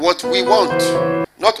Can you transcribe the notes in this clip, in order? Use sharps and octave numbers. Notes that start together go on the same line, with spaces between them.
B3 B4
B3 B4
E3 C5
E3 C#5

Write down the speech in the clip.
what we want, not